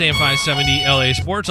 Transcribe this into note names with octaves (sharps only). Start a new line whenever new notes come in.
C#6
F#5